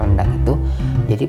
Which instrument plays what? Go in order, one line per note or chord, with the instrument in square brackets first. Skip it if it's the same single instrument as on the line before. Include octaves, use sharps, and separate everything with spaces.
[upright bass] F#2 A#2
C2
C3 C4
A#2